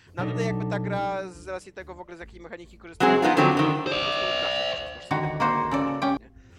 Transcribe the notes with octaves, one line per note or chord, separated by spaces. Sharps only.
B2 F#3 A3 D4 D#4
F#3 G#3 C4 G#4
F3 B3 D#4 F4
D3 F3 F#3 C4
D3 D#3
C5 D5
D3 D#3 F#4
A#3 F#4 C5
C#3 A4 D5
C#4 G4 G5